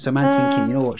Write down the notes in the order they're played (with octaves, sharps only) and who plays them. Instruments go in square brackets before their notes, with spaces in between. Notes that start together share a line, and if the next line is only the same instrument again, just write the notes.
[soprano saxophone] C#4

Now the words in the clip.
So man's thinking, you know what?